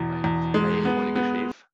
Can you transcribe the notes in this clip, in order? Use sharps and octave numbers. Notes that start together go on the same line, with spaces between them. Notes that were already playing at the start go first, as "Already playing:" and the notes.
Already playing: E2 B2
E2
G#3
B3
B3